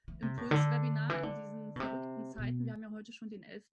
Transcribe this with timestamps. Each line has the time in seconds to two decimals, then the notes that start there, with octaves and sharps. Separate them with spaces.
0.08 E3
0.22 C3
0.37 A2
0.51 D3
1.10 E3
1.23 D3
1.76 B2
1.80 C3
2.38 B2